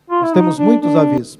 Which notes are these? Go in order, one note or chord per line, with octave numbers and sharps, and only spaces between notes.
F4
E4
D#4
D4
D4